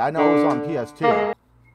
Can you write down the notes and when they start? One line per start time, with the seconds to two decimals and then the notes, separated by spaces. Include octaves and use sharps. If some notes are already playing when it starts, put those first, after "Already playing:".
0.18 D3
1.03 A#3
1.12 G#3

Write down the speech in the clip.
I know it was on PS2.